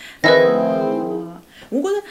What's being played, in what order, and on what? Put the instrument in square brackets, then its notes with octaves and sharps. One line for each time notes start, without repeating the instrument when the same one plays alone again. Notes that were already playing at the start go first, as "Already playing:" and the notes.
[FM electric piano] D#3 E4 G#4 [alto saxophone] C4 [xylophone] B4 D#5 A#6